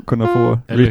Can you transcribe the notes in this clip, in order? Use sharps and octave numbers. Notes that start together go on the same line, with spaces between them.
F4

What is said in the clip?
kunna få Eller hur?